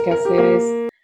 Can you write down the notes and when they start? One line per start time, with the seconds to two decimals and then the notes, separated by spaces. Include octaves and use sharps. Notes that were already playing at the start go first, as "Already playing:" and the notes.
Already playing: A#4
0.11 A#4
0.25 G4
0.38 A#3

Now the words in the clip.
que hacer es